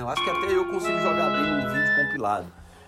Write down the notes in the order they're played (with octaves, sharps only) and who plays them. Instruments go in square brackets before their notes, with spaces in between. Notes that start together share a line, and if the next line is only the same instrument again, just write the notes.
[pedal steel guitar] F4 G5 C#6
[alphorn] G#3 [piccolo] E5
[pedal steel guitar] B4
[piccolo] A6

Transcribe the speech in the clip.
Eu acho que até eu consigo jogar bem num vídeo compilado.